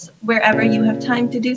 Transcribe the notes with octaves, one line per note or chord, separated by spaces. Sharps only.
A#2 C#3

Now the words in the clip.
wherever you have time to do